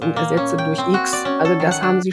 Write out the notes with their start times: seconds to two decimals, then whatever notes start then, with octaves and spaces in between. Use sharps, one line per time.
0.02 A#2
0.16 A#3
0.37 C#4
0.58 G5
0.78 C4
0.94 F#4
1.13 D5
1.25 C#4
1.45 A4
1.60 D#3
1.71 F#5
1.83 D4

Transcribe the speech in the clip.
und ersetze durch X. Also das haben sie